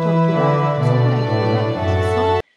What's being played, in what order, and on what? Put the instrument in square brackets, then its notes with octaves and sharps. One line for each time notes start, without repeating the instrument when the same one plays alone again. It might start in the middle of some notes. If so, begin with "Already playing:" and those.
Already playing: [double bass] E3 [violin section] E4 B4 E5
[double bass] D3
[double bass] B2 [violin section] A3 D4 B4 D5
[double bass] A2
[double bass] F#2 [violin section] F#4 A4 E5 A5